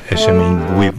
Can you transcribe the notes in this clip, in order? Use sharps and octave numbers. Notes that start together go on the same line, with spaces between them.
A3
G2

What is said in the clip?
esemény boly,